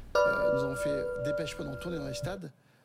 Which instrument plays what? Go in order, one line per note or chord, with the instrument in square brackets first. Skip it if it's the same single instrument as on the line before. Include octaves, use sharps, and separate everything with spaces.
[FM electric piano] B4 D5 F6